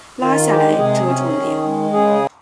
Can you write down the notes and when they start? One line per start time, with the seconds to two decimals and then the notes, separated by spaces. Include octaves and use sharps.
0.21 D#3 F4
0.49 G#3 G4
0.78 C3 G#4
1.07 C#4
1.36 D#3
1.64 G#3
1.93 C#3 G#4